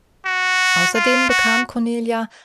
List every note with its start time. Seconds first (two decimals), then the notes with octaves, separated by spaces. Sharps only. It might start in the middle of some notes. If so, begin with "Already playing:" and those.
0.26 F#4
0.95 F4
1.30 F#4